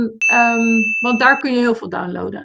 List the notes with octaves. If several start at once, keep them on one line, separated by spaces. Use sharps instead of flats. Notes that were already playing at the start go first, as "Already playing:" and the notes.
E7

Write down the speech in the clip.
um, want daar kun je heel veel downloaden.